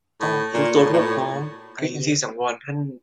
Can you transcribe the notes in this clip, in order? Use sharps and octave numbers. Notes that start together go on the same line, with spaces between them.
A2
A#2
A2
A#2
A2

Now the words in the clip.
ต้องรู้ตัวทั่วพร้อมะไรคืออินทรีย์สังวรท่าน